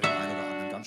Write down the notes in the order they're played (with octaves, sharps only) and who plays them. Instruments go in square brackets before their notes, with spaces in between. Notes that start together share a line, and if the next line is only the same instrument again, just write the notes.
[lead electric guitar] D4 F#4 [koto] E5